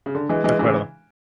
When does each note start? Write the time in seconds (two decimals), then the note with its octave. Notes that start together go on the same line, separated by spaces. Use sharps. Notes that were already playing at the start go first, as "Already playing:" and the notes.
0.06 C#3
0.15 D3
0.29 E3 G#3
0.44 E3 G#3
0.59 C#3 E3